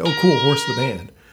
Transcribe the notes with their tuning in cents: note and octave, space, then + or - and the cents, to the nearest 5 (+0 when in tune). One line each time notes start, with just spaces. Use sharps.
A#4 +25